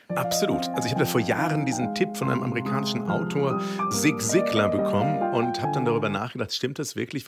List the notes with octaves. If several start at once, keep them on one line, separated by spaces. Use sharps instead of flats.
F3 D5
F5
D#5
C4 F5
G#5
F3 G5
D#4 F5
G5
G#3 F5
C3 C6
G#3 D#6
F3 F6
G3 D#6
D6
A#3
D#5
A#3 D5
D#5
G3 D#5
F5
F4 G5
G5
D3 G#5
A#5